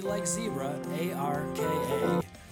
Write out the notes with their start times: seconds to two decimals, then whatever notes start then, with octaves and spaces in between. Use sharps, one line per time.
0.05 F3 C5
0.45 C4 G4
0.83 F3
1.23 C4 G4
1.58 A4
1.63 F2 B4
1.91 A4
2.02 D3 F3 B3 F4 B4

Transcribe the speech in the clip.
like zebra, A R K A.